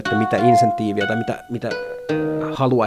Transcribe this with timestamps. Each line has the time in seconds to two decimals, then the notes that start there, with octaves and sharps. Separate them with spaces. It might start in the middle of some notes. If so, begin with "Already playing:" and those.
0.05 F#4
0.38 F4
1.01 F#5
1.71 B4
2.09 D#3